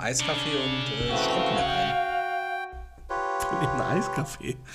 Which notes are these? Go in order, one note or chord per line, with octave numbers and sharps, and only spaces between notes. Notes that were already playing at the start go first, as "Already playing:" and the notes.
C#3 D4
E3 A3 C4 F#4 F5
G5
F4 G4 B4 C#5